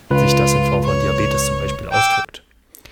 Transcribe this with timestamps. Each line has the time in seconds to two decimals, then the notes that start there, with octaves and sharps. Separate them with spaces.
0.11 C#2 F4 B4
0.84 C#5
1.92 G5 D6 E6